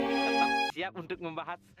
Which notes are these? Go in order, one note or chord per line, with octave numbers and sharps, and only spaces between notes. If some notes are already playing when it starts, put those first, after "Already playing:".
Already playing: A#3 C#4 G4
G#5